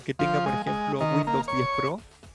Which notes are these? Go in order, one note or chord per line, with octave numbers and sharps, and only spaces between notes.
F3
G#3
G#3
D#3
A#3
C#5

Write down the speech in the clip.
que tenga, por ejemplo, Windows 10 Pro,